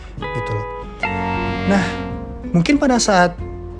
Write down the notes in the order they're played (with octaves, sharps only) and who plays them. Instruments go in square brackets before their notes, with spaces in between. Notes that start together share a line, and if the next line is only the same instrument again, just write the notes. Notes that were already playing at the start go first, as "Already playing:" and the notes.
[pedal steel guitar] G#4 B4
[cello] F#2 [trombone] A#3 [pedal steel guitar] F5 A5 A#5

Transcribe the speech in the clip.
gitu loh. Nah mungkin pada saat